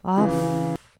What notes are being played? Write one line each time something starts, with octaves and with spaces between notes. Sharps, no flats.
C#3 E3